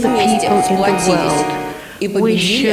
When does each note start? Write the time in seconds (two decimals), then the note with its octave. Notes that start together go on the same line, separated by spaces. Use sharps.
0.04 D3 F#3 A#3 D#4 G5
0.17 F#5
0.30 F5 G5
0.45 D3 F#3 A#3 D#4 F#5 G#5
0.87 D3 F#3 A#3 D#4
1.28 D3 F#3 A#3 D#4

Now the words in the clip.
the вместе people in the сплотились world. и We победили